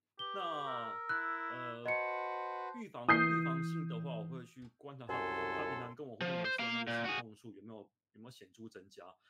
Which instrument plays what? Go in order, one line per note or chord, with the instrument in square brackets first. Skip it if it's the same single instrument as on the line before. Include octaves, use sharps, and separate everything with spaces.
[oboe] G4 [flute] B4 [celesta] G7
[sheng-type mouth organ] A#4 [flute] E6
[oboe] E4 [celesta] F#6
[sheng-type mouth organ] F#4 B4 [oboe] C5 [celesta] D#5 C#7 [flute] A5
[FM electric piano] E3 [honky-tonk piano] D#6 G6 C7
[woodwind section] C2 F#2 A4 G#5 C6
[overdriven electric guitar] F3
C5
A#3 F5
A#2
F#4 G#4